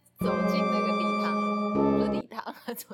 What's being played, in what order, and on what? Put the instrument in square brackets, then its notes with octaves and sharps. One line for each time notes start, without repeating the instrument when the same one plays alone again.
[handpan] F#3 C5 [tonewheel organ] G#3 [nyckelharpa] D6
[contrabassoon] C#2 [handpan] A4